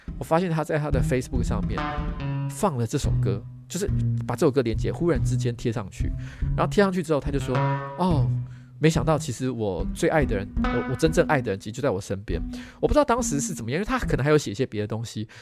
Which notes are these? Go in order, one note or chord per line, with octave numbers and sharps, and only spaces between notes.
D3
D#3
E3
F3
D#3
C#3
D3
D#3
D3
C#3
B2
A#2
B2
B2
C3
C#3
C#3
C3
C#3
B2
D#3
G3
B3
A#3
B3
B3
B3
A#3
E3